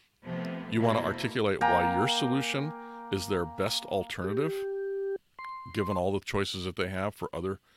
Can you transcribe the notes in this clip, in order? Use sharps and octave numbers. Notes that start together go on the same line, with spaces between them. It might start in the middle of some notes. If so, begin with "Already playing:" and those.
C3 F3 A3 B3
B2 A3 A#3 E4 C5
A#3 G5 G#5 A#5
G4
C6